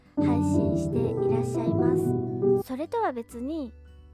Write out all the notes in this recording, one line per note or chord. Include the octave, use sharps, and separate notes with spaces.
F#2 D3 G3 D4
E2 D3 G3 E4
B2 G3 G4
A4
G4
B2 A3 G4
E4
A2 E3 A3 E4
F#4
F#4
B2 G3
B2 G3 G4